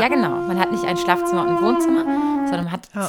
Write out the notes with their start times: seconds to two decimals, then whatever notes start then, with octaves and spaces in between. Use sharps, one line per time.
0.10 F4
1.80 E4
2.07 C#4
2.17 D4
2.36 C#4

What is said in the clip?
ja. genau, man hat nicht ein Schlafzimmer und ein Wohnzimmer, sondern man hat Ja.